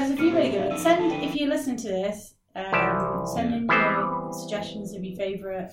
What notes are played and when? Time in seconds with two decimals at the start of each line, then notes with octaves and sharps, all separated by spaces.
0.18 D2 A2 B3 D4 F6 C#7 D#7
0.33 C3 F#4 E5
0.59 B1 D5 E5 F5
0.70 F3 D#4 F#4 E6 D#7
0.99 F3 E4 A4 A5
1.10 D3 G5 D#7
2.73 C2 E3 F3 G4 A5
3.69 E3 G3 B3 C4 C5